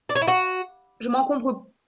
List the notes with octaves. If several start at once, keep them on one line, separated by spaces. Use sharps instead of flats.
D5
C#5
E4
F#4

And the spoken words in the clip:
je m'encombre